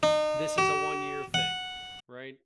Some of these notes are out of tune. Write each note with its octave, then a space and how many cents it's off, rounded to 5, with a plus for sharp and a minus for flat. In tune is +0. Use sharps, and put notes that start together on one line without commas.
D#4 -35
G4 -45
F#5 -5